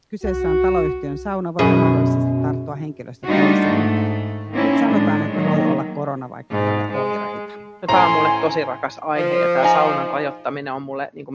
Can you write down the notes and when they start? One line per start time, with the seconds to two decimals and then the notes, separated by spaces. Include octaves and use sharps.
0.24 C2 F#4
1.59 F#2 B2 G#4
3.26 G3 A3 D4 D#4 F4 F#4
3.66 G#2 A3
4.51 D#3 A#3 C4 C#4 E4
4.87 A2 G#3 D4
5.34 D#3 F#3 G#3 A#3
6.50 G#2
6.92 G#3
7.88 A1 A2 C5 G#5 A#5 C6
9.16 F3
9.63 D#4 G#4 A#5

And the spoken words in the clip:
Kyseessä on taloyhtiön sauna, voiko mahdollisesti tarttua henkilöstä toiseen? Nyt sanotaan, että voi olla korona, vaikka ei ole oireita. No, tämä on mulle tosi rakas aihe ja tämä saunan rajoittaminen on mulle niin kuin